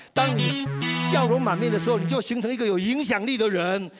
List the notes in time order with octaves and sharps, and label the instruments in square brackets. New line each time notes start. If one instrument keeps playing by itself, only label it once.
[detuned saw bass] C#3 [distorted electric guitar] D4
[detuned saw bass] D3 [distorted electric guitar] B3
[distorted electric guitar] C#4
[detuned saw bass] C#3
[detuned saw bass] E3 [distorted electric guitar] B3